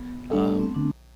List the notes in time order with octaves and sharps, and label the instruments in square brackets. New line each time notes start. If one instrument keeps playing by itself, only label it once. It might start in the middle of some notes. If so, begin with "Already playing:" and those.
Already playing: [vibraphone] B3
[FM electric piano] G3 D4 A4 [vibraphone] A3
[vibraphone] B3
C4
[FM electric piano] D3 [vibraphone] D4